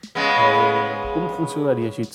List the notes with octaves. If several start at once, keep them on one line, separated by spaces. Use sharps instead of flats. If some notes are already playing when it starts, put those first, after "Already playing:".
C#3 G#3 B3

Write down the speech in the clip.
é, como funcionaria as redes